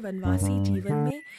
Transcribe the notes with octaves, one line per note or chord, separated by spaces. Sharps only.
F#2
G2
D3